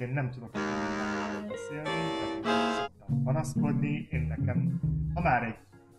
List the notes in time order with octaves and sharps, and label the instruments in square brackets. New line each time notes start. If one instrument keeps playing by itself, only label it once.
[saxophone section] D#2 [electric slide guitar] G#3
[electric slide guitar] A#4 C5
[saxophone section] A3 A#3 D5 [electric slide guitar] E4 G4 C#5
[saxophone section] D#2 E4 C5 [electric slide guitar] A#3 [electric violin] G#4 F5
[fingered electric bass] A#2 C#3 A#3
B2 D#3 G3 A#3
D#2 D#3
G2 C#3 C#4
C3 E3 F3
D#1 C2 D#3